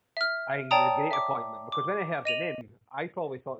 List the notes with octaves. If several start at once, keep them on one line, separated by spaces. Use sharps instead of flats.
E5 F6
C#5 D5 G5 A5 A#5 D#6
E5 D6
D6
D#5 D#7 F7 F#7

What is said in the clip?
I think he's a great appointment because when I heard the name, I probably thought